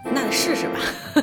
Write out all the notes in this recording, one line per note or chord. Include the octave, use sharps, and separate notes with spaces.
F3 A3 A#3 C4 C#4 E4